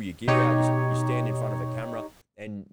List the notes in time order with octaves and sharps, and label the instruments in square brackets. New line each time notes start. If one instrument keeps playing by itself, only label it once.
[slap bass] B2 [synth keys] D#4 G4 C#5